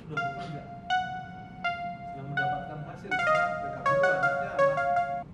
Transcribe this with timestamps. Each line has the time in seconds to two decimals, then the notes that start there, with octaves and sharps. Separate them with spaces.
0.17 F5
0.90 F#5
1.64 F5
2.37 F#5
3.11 F#5
3.19 F5
3.27 D#5
3.35 F5
3.86 C#5
4.03 F#5
4.23 F5
4.59 C#5
4.77 F5
4.96 F5